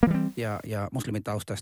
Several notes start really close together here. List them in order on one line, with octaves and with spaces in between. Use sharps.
A#3 E3 G3 C4